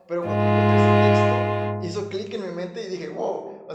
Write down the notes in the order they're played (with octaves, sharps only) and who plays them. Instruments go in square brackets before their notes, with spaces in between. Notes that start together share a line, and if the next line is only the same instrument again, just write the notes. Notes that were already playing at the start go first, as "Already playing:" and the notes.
[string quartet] G#2 G#3 F4